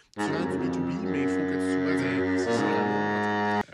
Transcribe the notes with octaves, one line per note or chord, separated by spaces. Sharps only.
G#2
F#2
F2
F#2
F2
F#2
A#2
G#2